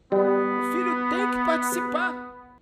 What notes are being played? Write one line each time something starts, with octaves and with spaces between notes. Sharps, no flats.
G3 B3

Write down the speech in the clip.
O filho tem que participar,